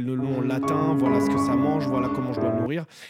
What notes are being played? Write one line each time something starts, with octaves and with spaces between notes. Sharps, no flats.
C#3
C#3 C#6
G#3 B5
C#6
D4
D4 C#6
A2